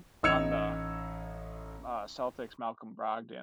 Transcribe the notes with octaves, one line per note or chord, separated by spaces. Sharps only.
A1 D#4 E6 G#6 C#7 F7